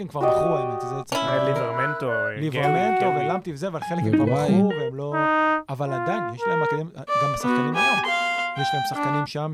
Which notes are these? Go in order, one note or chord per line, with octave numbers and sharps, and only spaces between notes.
F#4 G4 D5 D#5
C#4 E4
D5
A#4
B5 E6 F#6
D5 F#6
F#4
G#5
D#4
B4
G3
A#4
D#4
F4
A#4
D5
B3 F#4
G4 G#5
F5 C6
G5
D4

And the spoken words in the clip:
הם כבר מכרו האמת, זה צריך אה, להגיד. ליברמנטו, אה, גאוי, ליברמנטו. ולמטי וזה, אבל חלק הם כבר. מכרו והם לא... אבל עדיין, יש להם אקדמיה, גם השחקנים היום. יש להם שחקנים שם